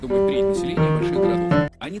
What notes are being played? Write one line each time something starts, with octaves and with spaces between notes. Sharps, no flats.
G3
G3
F3
D#3
F3
G3
F3
D3